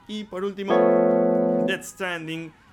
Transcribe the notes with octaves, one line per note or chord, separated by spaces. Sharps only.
F3 A3 B3 C#5